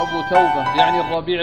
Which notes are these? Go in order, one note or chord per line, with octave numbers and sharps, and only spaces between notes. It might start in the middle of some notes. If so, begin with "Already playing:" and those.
Already playing: G5 B5
F#5 A5
B5
F#5 A5